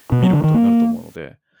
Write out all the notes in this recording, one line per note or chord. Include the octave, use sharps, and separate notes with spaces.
B2
F#3
D3
D#3
A#3